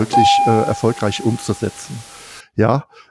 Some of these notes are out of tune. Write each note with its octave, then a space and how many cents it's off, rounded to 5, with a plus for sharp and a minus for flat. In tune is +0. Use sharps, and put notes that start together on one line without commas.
G5 +45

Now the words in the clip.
wirklich äh, erfolgreich umzusetzen. Ja,